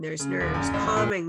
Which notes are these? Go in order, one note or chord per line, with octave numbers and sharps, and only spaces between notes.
C#3
D#1
F#2
A1
A#2